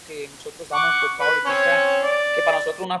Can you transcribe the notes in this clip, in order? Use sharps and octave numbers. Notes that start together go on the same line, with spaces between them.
F#5 C#6 D6
B4
C4 C#4 C#5
D5